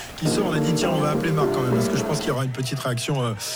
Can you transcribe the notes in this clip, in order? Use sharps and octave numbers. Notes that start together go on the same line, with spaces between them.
D#2 D3 F3 A#3 D#4
D#2 D#3 A#3 D4 A4
G2 F3 C4 G4 C5
D#2 D#3 G3 A#3
C2 C3 G3 D4 F4
A#1 A2 G3 A#3
A#1 A2 A3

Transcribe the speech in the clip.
qui sort. On a dit tiens, on va appeler Marc quand même parce que je pense qu'il y aura une petite réaction euh,